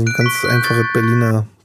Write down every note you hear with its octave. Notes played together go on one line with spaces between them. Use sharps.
F#6 D7
C#6 B6
B6
F#6 G6
C#6 A6
C#6
C#6